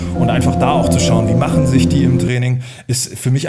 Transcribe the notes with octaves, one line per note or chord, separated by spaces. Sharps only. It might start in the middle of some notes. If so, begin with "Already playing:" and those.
Already playing: F2
E3 F5
F2
E3
E5
F2 D5
E3
E3
F2 C5
F2
F2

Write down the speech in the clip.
und einfach da auch zu schauen, wie machen sich die im Training, ist für mich